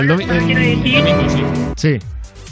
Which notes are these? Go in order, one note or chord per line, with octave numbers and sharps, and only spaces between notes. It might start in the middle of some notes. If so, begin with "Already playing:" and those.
A2 F#3 B3 E4
E2 D3 F#3 B3 D5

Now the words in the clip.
El, domi- solo quiero el- decir- El domingo, sí. Sí.